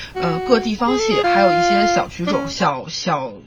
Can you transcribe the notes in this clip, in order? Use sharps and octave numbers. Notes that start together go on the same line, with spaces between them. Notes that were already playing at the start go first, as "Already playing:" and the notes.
F#4
G#4
A4
G#4
F4
D4
C#4